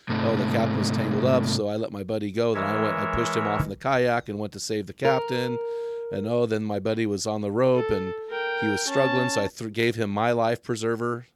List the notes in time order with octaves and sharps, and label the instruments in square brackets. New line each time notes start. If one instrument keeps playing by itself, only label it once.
[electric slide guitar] G#2 C3 A3
[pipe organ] E3 G#3 A#4 C#5 E5
[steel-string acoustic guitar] A#4
[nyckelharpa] A4
A#4 G5
C#4 A5